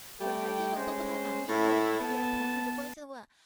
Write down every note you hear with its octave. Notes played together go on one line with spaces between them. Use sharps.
G3 A3 G5
G#3 C#4 C5
A2 E4
B3 A5